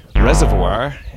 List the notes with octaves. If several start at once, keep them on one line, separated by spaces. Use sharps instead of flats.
G1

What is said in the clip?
Reservoir,